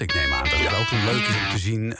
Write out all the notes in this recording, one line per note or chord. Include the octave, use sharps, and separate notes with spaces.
C#5
D4
E4
G#2
G#3
G2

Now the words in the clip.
Ik neem aan dat het ook leuk is om te zien...